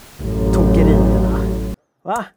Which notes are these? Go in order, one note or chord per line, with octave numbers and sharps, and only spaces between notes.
A1 F#2